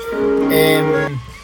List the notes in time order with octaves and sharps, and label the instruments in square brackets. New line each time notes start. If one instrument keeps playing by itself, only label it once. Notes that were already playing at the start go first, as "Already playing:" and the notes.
Already playing: [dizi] A#4
[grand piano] G#3 C#4
D#3 G#3
[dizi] A#4
C#5